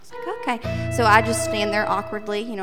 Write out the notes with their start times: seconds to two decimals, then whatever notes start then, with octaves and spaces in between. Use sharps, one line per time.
0.12 A#4 B4
0.64 F2 A#2 E4 E5